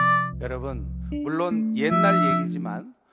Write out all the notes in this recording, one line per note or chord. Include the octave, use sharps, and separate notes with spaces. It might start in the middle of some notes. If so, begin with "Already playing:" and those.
Already playing: C3 F3 D5
C2
C2
D4
A3
F3 E5
F3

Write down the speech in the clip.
여러분, 물론 옛날 얘기지만